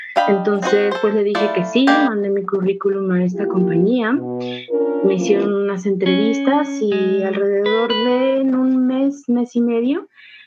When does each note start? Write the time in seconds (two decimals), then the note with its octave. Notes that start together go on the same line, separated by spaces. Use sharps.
0.16 D4 D#5 F5 G5 B5
0.62 C4 D#4 F#4 C5
0.91 A4 C5
1.35 A3 E4 F4 D5
1.87 G3 G#3 A#3 G4
3.33 A#3 E4 F4 G4
4.15 B2
4.69 C#4 D4 F4 A#4
5.16 E3 F3 A#3 C4 C#4 F4
6.06 C#4
6.92 G#3
7.66 B4
7.90 B4